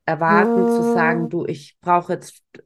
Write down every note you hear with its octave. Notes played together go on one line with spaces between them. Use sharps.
G#3
A#3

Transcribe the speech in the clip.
erwarten zu sagen, du, ich brauche jetzt